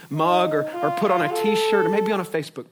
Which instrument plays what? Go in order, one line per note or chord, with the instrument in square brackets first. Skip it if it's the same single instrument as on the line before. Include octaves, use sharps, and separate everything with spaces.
[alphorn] D#4
F4
F4
A4